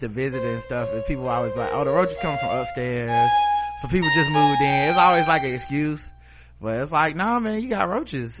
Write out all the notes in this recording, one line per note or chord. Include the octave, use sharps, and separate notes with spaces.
C5
C#5
C5
A#4
C#5
F5
G#5
A#5
G#5
G5